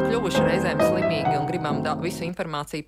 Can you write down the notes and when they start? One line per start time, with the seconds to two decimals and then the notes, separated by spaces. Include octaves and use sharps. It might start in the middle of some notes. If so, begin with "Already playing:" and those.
Already playing: D#2 D#3 G3 C4 C5
0.34 E2 D#3 A3 C4 C5
0.80 A1 G2 E3 D#5
1.02 E5
1.25 C2 C3 D#3 F#5
1.70 F#2 D#3 A3 C4